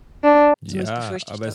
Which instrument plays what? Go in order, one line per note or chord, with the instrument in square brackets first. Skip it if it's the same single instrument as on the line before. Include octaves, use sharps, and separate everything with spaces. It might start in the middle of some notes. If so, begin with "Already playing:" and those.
[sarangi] D4